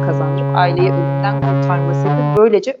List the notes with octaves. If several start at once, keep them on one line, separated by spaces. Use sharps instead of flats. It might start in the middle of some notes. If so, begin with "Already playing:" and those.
Already playing: C#3
C#3
C#3
D3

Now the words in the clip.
kazandırıp aileyi ölümden kurtarmasıydı. Böylece